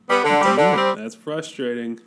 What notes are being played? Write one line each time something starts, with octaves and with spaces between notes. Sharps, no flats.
G3 B3
D3
G3 C4
D3
G3 C4